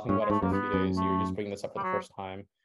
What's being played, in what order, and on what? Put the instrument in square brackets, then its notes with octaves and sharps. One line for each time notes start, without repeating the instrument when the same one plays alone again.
[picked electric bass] G2 [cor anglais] C#4
[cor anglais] G#3
[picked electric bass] G#2 [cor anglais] A3
[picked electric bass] F#2 [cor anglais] A#3
[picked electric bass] G2 [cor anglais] B3
[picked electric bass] F#2
[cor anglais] A3
G3
F#3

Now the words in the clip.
think about it for a few days. You're just bringing this up for the first time.